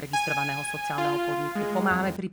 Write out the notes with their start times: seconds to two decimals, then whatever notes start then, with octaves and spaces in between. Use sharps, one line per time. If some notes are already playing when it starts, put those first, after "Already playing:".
0.13 G#5
0.98 F4
1.55 G#3
1.90 F2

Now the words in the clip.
registrovaného sociálneho podniku. Pomáhame pri